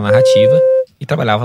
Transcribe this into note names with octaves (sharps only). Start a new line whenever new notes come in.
C5